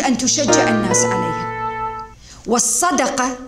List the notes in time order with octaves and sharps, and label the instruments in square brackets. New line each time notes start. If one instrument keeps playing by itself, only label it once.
[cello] A#2
[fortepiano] D#4 F4 A#4 [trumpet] G4
[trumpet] A4 [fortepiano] B4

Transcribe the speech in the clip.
أن تشجع الناس عليها. والصدقة